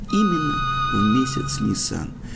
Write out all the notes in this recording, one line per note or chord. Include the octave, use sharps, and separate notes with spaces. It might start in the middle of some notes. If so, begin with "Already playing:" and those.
D#6 F#6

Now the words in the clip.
именно в месяц Нисан.